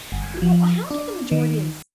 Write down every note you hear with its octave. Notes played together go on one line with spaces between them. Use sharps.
G1
F3
D4
D#3